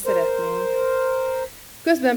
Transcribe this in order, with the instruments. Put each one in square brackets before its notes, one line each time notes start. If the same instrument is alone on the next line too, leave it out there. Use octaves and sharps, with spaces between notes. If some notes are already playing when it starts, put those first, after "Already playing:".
[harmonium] A#4 C5